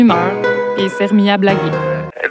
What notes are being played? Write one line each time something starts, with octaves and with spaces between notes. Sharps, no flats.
B2 G#3 B3 D#4 F4
B4
B4
D#2 D#3 F#3 A#4
C5